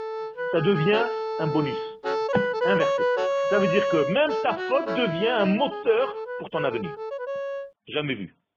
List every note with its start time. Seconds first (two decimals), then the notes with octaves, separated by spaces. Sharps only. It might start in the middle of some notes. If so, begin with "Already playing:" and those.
Already playing: A4
0.36 B4
0.55 G#4
0.74 G#4
0.93 C#4 F#4 A4
2.05 C#4 F#4 A4
2.28 C#5
2.33 B4
2.54 A4
2.61 B4
2.80 C#5
2.98 B4
3.17 F#4 A4 C#5
4.29 A4
4.48 E4
4.57 F#4
4.72 E4
4.86 A3 C#4 E4
5.38 E4
5.42 D#4
5.56 E4
5.70 G#4
5.84 G#4
5.98 G#4
6.13 A4
6.26 B4
6.55 B4
6.69 A4
6.83 G#4
6.96 A4
7.11 C#5
7.19 B4
7.27 C#5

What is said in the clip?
ça devient un bonus, inversé. Ça veut dire que même ta faute devient un moteur pour ton avenir. Jamais vu.